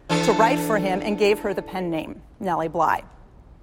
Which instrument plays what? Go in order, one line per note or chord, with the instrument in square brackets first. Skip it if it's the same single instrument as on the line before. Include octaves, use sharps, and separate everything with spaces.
[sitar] E3 D4 A4